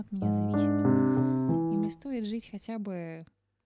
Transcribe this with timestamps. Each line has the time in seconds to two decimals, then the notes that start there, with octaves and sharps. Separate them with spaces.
0.22 G#2
0.54 D4
0.85 C3
1.17 C3
1.49 E3